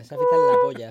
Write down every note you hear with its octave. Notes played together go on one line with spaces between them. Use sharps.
B4